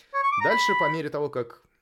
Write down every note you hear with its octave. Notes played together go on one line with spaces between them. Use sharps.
C#5
C#6
D6
A#5
B5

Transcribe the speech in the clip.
Дальше, по мере того, как